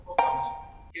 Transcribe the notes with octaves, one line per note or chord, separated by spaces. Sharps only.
G5 A#5